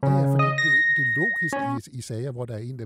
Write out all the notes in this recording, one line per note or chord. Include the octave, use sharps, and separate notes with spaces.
C#3
D#5
A#6
C#4